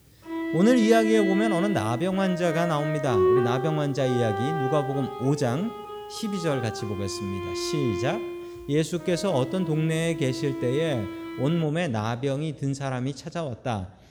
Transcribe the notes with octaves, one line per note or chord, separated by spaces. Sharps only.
E4
D#4
D#4
D#4
F#4
G4
G4
G#4
A4
G#4
G#4
G#4
G4
F4
D#4
E4
E4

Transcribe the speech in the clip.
오늘 이야기에 보면 어느 나병 환자가 나옵니다. 우리 나병 환자 이야기 누가복음 5장 12절 같이 보겠습니다. 시작. 예수께서 어떤 동네에 계실 때에 온몸에 나병이 든 사람이 찾아왔다.